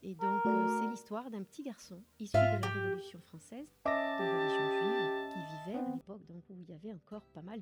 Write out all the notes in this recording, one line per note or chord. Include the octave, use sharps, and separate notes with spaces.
A#4
A3 F#4 D5
G#2 F4 E5 F5
G4
C#4 D#5 E5 A5 D6 A#6
G4
B3 C4